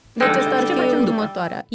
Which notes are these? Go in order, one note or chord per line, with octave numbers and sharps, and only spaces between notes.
D3 G3 G#3 D#4 G5 E6